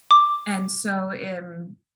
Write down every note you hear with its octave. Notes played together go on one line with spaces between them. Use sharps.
D6